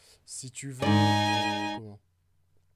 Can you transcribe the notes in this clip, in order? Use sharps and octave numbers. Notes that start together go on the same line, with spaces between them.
G#2 D#4 D5 G#5